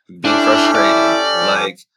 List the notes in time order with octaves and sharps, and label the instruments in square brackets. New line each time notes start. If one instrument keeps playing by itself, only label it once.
[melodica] C#4 G4 A4 [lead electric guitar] D4 [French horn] E4
[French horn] E4 [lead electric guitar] D5
[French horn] F3